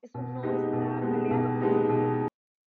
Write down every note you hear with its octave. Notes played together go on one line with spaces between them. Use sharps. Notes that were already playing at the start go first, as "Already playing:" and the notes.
B2
G#3 B3 D#4 G4
B2
G#3 B3 D#4 G4
B2
G#3 B3 D#4 G4
B2